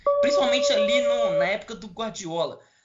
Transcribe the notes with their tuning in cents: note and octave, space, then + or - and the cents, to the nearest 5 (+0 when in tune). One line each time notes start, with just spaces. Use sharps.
D5 -45